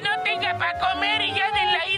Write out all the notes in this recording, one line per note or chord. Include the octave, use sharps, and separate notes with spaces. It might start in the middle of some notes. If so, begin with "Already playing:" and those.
Already playing: A4
F#5
F#4 F5
F5
C#5 F5
D4
A4 G5
G#5
F#4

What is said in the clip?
no tenga para comer y ya de ahí